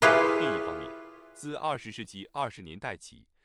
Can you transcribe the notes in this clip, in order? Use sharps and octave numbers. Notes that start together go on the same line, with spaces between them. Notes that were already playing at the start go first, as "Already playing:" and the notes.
E4 F4 G4 G#4 B4 C#5